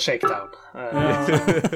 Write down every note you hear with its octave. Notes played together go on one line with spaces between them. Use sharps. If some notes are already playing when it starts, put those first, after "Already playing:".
G4 E6
D4